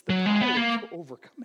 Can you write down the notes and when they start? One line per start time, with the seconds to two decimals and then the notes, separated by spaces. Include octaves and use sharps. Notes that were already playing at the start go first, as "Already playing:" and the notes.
0.10 F#3
0.26 G#3
0.41 B3
0.57 A#3